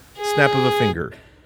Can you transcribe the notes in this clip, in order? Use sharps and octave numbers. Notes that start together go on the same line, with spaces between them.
G#4